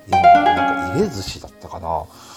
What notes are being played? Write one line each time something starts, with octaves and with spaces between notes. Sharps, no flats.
G5
F5
D4
G#4
C#4